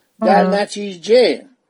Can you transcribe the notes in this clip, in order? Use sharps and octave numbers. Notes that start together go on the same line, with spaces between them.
A3
G#3
F#3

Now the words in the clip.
در نتیجه